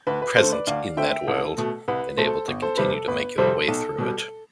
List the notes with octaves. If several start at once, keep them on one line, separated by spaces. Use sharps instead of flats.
D2 B4
B4
D3 A3 C4 A4 C5
B4 D5
D2 D5 F5
D3 A3 C4 E5 G5
C2 A4
B2 A3
C2 B4
B2 A3 A4 C5
G1
A4 C5
F2 C3 G3 C4 B4
A4
G1 B4
F2 C3 G3 C4 A4 C5
B1 A4
B2 G3